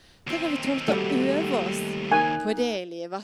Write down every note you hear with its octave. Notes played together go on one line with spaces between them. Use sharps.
D#2 C4
G3 A3 F#4 F#5
A#3 D#4 G#5 F#6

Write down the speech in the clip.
Tenk om vi tålte å øve oss på det i livet.